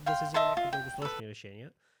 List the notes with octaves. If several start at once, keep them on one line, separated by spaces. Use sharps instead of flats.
F5 G5 C6
D#5 E5 A5 C6
F4
G5
A4 B4